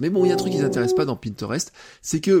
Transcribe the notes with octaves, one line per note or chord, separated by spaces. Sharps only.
B2 F#3 B3 D4 G4
G4
F#4